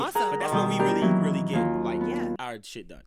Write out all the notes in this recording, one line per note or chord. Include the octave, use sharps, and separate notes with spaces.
G#4 A#4 F#5 A#5
B2 D#3 G3 G5 D#6
B3 D4 G4 A#4
D#3 E3 F#3 A#3 C#4
D#2 A#3 F4
B3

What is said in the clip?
Awesome. but that's where Um, we really really get like Yeah. our shit done.